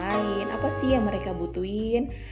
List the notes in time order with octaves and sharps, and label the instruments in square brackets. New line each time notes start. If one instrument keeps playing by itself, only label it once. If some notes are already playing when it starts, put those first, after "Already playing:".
[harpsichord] A#3 B3 D#4 [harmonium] G#4 [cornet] C#5 [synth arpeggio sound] D#5 C#6